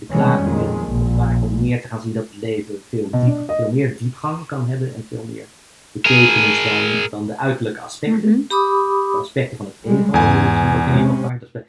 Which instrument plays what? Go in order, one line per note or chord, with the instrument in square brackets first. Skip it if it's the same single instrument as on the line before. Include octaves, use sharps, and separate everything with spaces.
[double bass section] C3 D#3 E3 G3 G#3 C#4
F2 A#2 D#3 G#3
A#1
[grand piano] B2
D4
D#5
[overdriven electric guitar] G#4 A#4
[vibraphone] G4 B5 D6 D#6
[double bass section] G3 G#3
[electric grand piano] E2 G#5 [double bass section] G#2
[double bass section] C3 G#3 C#4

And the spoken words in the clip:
er klaar voor bent om te ontwaken, om meer te gaan zien dat het leven veel, diep, veel meer diepgang kan hebben en veel meer betekenis dan, dan de uiterlijke aspecten. Mhm. De aspecten van het ego noem ik ze nu ook in de yoga vaak,